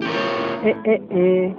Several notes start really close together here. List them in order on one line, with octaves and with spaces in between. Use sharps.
G4 C#4 A#4 F4 C#5